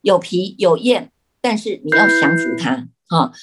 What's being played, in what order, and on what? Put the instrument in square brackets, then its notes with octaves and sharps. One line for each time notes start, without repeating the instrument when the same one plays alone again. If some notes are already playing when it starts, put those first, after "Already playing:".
[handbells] E4 B4 C7 [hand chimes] G6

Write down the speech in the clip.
有疲有厌，但是你要降服它啊。